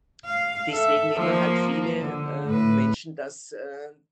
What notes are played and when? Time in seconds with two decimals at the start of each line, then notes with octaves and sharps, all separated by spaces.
0.25 F5
0.70 A4 E5
1.17 F3 A#3
2.01 D3
2.45 A2 B4